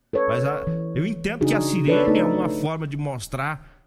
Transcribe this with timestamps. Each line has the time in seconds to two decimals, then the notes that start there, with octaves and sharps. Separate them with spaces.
0.13 A4 B4 C#5
0.67 E3
1.41 C#3 D4 D#4 F#4 G#4
1.87 D4 A4 B4 C#5 D5
2.07 A3 D#4 A4